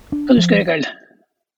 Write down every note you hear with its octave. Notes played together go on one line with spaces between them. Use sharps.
D4
F3